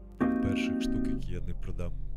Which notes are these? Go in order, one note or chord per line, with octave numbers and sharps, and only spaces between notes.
A#3 C4 D#4 F#4 G4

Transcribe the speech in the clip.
там перших штук, які я не продам,